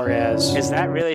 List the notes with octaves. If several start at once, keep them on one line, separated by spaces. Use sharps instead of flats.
F#2 C#4
D4
C#3 F3
E4
F#2 F#4
C#3 F3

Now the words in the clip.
whereas is that really